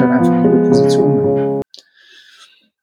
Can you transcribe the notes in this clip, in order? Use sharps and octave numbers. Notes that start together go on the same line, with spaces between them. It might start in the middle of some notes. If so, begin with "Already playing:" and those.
Already playing: B3
F3
G#3
C#3
G#3
C#3